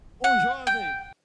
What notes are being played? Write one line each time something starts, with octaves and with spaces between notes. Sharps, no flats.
F#5
G5